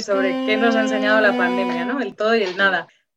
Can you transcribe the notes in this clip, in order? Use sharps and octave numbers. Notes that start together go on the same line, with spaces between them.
C4
B3 B4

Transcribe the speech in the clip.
sobre qué nos ha enseñado la pandemia, ¿no? El todo y el nada.